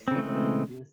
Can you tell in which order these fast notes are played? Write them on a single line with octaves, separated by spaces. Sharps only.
C4 C#3 E3 A3 G#3